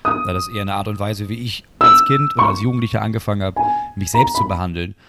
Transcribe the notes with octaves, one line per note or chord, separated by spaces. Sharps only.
D#6
E6
C#6
G#5
A#5
B5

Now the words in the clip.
Das ist eher eine Art und Weise, wie ich als Kind und als Jugendlicher angefangen habe, mich selbst zu behandeln.